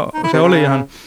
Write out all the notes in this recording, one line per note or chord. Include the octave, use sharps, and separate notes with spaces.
D#4
E4
C3
C#3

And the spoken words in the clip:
Se oli ihan